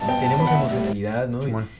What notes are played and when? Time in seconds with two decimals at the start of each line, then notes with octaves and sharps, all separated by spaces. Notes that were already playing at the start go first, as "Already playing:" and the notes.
Already playing: G2 B2 A5
0.08 B3 G5
0.24 B2 A5
0.39 B3 B5
0.47 F#5
0.55 A2 E5
0.71 G3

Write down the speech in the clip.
tenemos emocionalidad, ¿no?